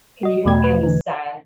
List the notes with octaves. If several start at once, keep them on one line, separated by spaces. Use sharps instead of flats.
F#4 D#5
E2 B2 A3 G#6
B4
D3 E3